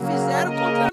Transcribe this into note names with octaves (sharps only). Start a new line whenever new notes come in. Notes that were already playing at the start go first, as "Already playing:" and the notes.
Already playing: C#3 F#3 A#3
C#3 A#3 A#4 D#5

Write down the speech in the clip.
fizeram contra